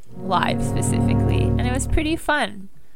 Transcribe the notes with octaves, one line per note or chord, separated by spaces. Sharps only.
C2 G#2 C#3 F#3 A#3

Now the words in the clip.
Live specifically, and it was pretty fun.